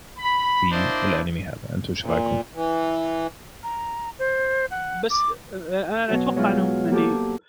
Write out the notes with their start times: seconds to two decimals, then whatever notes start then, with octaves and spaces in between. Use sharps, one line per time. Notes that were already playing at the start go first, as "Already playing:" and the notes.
0.18 B5
0.71 A#3 D4 E4 C5 D5 D#5
2.01 A#2
2.55 E3
3.63 A#5
4.19 C5
4.71 F#5
5.10 D6
6.08 B2 F#3 F#4
6.36 F#3 G#3 E4 F4
6.91 A#3 F#4 G4 A4 A5 D6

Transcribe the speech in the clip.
في الأنمي هذا. أنتم إيش رأيكم؟ بس أنا أتوقع أنهم يعني